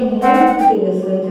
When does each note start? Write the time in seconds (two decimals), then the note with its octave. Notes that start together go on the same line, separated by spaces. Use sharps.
0.22 C4 F#5
0.34 F#5
0.47 F#5
0.59 G5